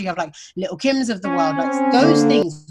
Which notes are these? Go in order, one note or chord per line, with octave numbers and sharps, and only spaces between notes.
C#4
C4
D3 A#3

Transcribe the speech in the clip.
You have like little Kims of the world, like those things.